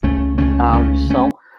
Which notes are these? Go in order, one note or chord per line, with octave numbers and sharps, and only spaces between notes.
C#2 C#3 A3 C#4
C#2 C#3 A3 C#4
C#2 C#3 A3 C#4
C#3 A3 C#4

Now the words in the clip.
a audição.